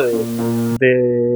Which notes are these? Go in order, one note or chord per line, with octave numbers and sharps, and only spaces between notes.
A#2
A#2